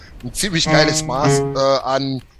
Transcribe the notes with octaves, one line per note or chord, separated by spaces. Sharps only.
D#3
C#3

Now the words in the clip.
ein ziemlich geiles Maß äh, an,